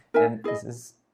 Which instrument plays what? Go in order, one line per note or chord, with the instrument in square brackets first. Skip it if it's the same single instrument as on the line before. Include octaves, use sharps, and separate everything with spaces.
[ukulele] D#4 A#4 E5 G#5
E4 G#4 D#5